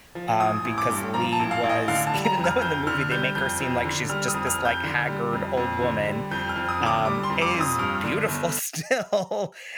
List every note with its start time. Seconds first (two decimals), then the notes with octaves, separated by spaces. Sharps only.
0.15 F3
0.40 A1 D#6
0.65 A1
0.78 D6
0.90 G2
1.14 F3 A#5
1.33 A5
1.39 A1
1.51 F5
1.64 A1
1.69 D#5
1.88 D3 F5
2.07 A5
2.13 G3
2.25 A#5
2.37 F2
2.44 F6
2.62 F2 G6
2.87 D3 F6
3.11 G3 G6
3.35 F2 G6
3.60 F2
3.85 D3
4.09 G3 F6
4.28 D#6
4.34 F2
4.47 F6
4.59 F2
4.65 G6
4.84 D3
5.08 G3
5.33 F2
5.57 F2
5.82 D3
6.07 G3
6.31 F2 G6
6.49 F6
6.56 F2
6.69 D#6
6.80 D3
6.86 D6
7.05 G3 D6
7.23 C6
7.30 F2
7.42 D6
7.54 F2
7.61 D#6
7.78 G2 F6
8.04 D3
8.28 G1